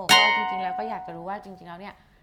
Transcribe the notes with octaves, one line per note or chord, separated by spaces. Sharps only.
F#5 A#5 C6